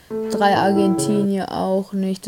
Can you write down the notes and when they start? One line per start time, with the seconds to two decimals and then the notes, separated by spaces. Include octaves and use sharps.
0.10 A3
0.32 A3
0.54 A2
0.76 E4
0.98 C#3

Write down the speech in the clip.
Drei Argentinier auch nicht.